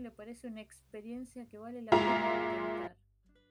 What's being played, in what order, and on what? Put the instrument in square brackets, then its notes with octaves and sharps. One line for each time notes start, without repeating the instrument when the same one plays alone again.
[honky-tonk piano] A#2 G#3 F4 E5 A#5 F7